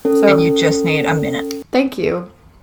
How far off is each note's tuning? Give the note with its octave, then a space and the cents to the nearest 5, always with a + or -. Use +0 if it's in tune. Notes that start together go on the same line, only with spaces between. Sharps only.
C#4 +0 A4 +20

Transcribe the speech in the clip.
So and you just need a minute. Thank you